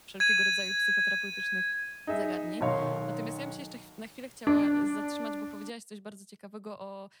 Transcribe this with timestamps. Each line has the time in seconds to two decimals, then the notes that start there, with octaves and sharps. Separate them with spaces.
0.20 G#6 D#7
2.07 D#4 G#4 E5
2.61 B1 D#3 C#5 F5 C6
4.47 D4